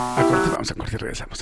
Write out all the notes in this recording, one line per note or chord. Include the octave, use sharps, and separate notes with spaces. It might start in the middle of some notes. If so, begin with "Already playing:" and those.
Already playing: B2
E4 G4
F#3